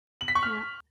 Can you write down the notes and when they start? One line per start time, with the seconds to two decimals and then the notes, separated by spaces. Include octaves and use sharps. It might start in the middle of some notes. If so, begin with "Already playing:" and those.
0.21 F#7
0.28 B6
0.35 C#6
0.43 F6